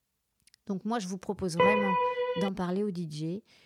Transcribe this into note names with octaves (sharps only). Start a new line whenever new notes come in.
B4